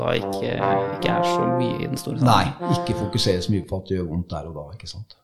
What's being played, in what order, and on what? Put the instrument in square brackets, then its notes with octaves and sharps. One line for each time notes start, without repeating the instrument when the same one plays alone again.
[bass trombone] G2
G2
F3
F3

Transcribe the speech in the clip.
da, ikke, ikke er så mye i den store sammenhengen. Nei, ikke fokusere så mye på at det gjør vondt der og da, ikke sant.